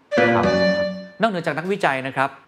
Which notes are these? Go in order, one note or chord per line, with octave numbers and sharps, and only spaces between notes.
D5
A#2 B4
F#2 D5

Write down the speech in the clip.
ทำครับนอกเหนือจากนักวิจัยนะครับ